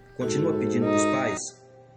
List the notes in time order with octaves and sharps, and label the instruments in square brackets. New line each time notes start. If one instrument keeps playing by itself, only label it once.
[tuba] G#2 [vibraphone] F#4 [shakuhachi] A4
[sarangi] D#4